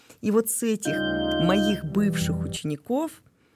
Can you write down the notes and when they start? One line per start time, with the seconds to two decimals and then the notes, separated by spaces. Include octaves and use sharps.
0.85 D2 C#3 G3 D#4 F4 G6
1.87 B2 E3 G3
2.21 F2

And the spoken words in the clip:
И вот с этих моих бывших учеников